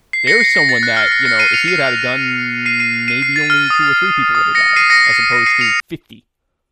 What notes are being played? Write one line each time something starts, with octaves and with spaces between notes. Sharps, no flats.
C7
A#6 C#7
C7
A#6
A6
F#6
F6
C7
A#6 C#7
C7 D#7
C#7 F7
C7 D#7
C7 D#7
C7 D#7
C7
C7 D#7
C7
A6
F6
D#6
D#6
A#6 C#7
C7 D#7
A#6 C#7
C7
A#6
C7 D#7
C#7 F7